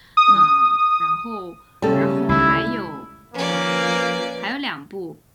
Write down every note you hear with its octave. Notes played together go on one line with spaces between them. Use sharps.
D#6
C#3 G3 A3 C#4 A4
C#2 D#3 A3 E4
F3 A#3 C#4 B4 D5